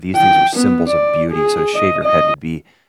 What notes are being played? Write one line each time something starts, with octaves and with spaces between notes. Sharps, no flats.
G5
B3
D5
G#4
D#5
D#5